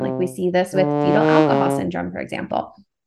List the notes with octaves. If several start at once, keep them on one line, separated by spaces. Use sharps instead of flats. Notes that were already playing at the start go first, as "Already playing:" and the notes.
Already playing: C3
D3
D#3
C#3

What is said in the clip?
Like we see this with fetal alcohol syndrome, for example.